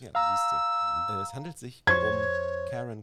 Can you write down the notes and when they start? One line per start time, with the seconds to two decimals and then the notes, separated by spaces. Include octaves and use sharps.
0.15 F5 A#5 E6
1.87 F2 C5 C#5 C#6 G#6